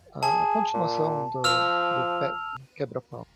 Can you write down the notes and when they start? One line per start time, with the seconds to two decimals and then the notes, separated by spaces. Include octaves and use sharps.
0.23 G#4 A5
0.74 A#2
1.44 F3 E6 F6 F7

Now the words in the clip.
a, a continuação do, do quebra-pau.